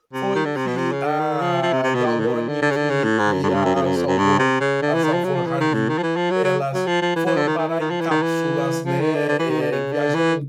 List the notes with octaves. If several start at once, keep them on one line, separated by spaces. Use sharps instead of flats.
C3
D#3
D3
C3
B2
C3
C#3
D3
D#3
F3
F3
C3
C3
B2
A#2
A2
B2
A#2
D3
D3
C#3
D3
C#3
A2
G#2
F#2
G2
F#2
G2
F#2
F#2
F2
F#2
F2
F#2
G2
C3
C#3
D3
E3
D#3
F3
F#3
F3
E3
D#3
A2
D#3
F3
E3
F3
F#3
F#3
F#3
F3
F3
E3
E3
D3
D#3
D#3
E3
D#3
F3
E3
D#3
E3
F3
D#3
D3
D3
E3
D#3
D3
C#3
D3
E3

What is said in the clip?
foi que a Galdornik e a Salvor, a Salvor Hardin, elas foram parar em cápsulas, né, é, viajando em